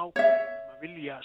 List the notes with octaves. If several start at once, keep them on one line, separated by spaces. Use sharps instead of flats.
C#5 E5